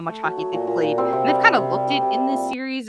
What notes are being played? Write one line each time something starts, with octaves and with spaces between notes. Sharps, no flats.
A3
F#3
F#3
A#2
A#2
A#2
G3 C4
C3
G3
G3
C3
G3
G3
C3
G3
A#2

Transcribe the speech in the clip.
much hockey they've played. And they've kind of looked it in this series.